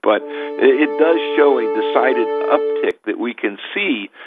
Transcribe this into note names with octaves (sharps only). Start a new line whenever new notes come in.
D4 A4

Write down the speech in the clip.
But it, does show a decided uptick that we can see